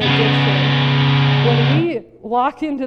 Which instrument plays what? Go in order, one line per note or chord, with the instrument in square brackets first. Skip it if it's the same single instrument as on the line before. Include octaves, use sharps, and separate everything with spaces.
[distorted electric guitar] C#3 B3